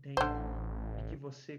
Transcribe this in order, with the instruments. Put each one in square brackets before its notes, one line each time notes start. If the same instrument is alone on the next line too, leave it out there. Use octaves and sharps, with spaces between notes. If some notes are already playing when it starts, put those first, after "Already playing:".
[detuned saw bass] A1 [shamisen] D3 C5